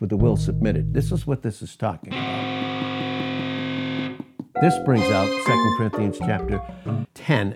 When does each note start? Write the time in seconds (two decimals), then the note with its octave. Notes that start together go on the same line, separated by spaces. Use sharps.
0.20 A1 D#3
2.12 C4 F#4
4.55 F1 B4 F5 F#5
4.96 C#4 C5 C6 D#6
5.46 A#3 F#4 G#4 G#5 C6 A6
5.93 D4 F#4 G#4 A#4 C#5 D5
6.20 F#2 F3 F#5 E6
6.39 B1 G4
6.52 F5 C#6
6.69 F#3
6.86 A2 C#3 F#3 G3 A3 A#3